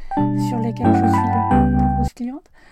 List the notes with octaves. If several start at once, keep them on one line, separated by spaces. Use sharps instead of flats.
G5
B2 G3 D4 A5
G2 F#3 A3 C#4 E4 G5
F#5
G5
B5
A5
C#2 C#3 G3 B3 G5